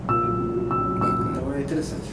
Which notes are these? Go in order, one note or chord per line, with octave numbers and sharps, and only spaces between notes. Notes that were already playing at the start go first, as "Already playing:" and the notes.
A#2 E6
F#3
A#2
F#3
A#2 E6
F#3
A#2 E6
F#3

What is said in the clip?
Bacana. Então é interessante.